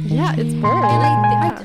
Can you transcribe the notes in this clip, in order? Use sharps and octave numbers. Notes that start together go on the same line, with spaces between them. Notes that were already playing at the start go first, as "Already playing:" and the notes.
Already playing: D#3
D#3
A#3
A#2 C6
G#5
A#2
G#5
G#3
G#5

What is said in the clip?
yeah, it's bold. And I, th- yeah.